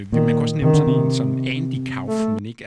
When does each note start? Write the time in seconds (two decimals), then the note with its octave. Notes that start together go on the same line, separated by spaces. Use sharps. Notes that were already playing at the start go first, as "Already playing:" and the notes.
0.12 A#2 D#3
0.62 C3 D#3
0.74 D3
0.87 C3
2.08 A3